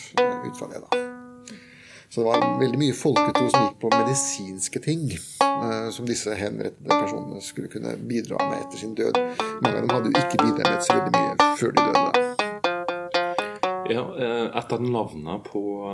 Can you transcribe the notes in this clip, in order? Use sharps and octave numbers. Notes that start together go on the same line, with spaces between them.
B3
B3
D4
C#4
D4
D4
C#4
C#4
C#4
D4
C#4
B3
A3
G#3
F#3
F3
D3
F3
F#3
C#4
D4
D4
C#4
B3
G#3
F3
F3
F3
G#3
F#3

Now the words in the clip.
eh, ut fra det. da. Så det var veldig mye folketro som gikk på medisinske ting. Uh, som disse henrettede personene skulle kunne bidra med etter sin død. Mange av dem hadde jo ikke bidratt med så veldig mye før de døde. da. Ja, eh, Et av navnene på,